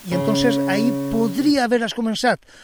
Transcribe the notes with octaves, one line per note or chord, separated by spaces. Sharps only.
C#3